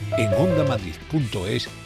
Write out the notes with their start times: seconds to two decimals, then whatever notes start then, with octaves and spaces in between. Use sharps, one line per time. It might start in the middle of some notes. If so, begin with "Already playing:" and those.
Already playing: G#2
0.12 E5
0.32 C#5
0.50 C5